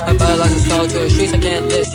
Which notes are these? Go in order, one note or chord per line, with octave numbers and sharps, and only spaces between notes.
F#4
F#4
E4
D#4
D#4
E4
G#4
F#4
D#4
E4
F#4
G#4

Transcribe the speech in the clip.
My brother lost his soul to the streets, I can't list.